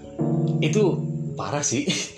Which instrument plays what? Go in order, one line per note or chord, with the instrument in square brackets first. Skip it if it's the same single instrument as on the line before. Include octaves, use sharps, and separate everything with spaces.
[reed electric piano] D3 E3 A#3 E4 F4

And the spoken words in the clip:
itu parah sih.